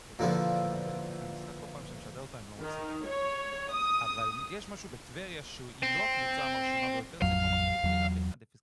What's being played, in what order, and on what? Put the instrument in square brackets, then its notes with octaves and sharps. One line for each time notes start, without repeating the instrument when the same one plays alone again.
[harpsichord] A#2 D3 E3 F3
[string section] D#3
C#5
D#6
[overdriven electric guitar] C4
[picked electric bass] A1 F2 F#3 [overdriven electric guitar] F5
[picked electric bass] E2 F#3